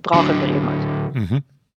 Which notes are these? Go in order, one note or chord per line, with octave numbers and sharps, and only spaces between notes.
D3 F#3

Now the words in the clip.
Brauchen wir immer. Mhm.